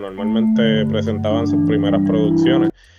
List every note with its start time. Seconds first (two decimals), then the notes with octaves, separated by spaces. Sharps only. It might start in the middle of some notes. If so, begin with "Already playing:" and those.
0.18 A3
0.36 A3
0.56 D3
0.74 G2
0.93 G2
1.12 F#3
1.30 D4
1.49 E3
1.69 D4
1.87 G3
2.06 E3
2.24 E4
2.43 F#3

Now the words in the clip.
normalmente presentaba en sus primeras producciones.